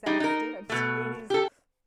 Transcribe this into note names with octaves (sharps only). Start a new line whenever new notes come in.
G3 D#4 G#4
D#4 A#4
B2 A3
G4 A4